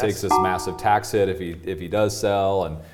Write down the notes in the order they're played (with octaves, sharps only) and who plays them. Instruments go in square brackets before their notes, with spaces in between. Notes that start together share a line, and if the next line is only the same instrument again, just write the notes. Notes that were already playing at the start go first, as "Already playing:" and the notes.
[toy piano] D#4 F#4 F#5 A5 A#5 D6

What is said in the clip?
takes this massive tax hit if he if he does sell, and